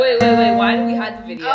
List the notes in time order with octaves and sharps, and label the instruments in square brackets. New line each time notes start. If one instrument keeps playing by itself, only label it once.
[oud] A#3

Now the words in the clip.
Wait, wait, wait! Why do we hide the videos?